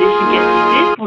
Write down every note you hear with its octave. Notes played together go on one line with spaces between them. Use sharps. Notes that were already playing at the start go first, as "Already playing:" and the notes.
Already playing: F4 G#4
F#3 A#3 D#4